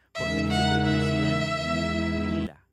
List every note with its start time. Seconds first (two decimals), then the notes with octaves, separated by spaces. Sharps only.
0.15 E2 C#3 G#3 D#4 A#4 E5
0.50 F#5
0.85 E5
1.57 E2 D#3 G#3 B3 E4